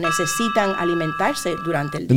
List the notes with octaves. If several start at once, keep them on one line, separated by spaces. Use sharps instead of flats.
D6 E6 G#6 E7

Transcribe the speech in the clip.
Necesitan alimentarse durante el día.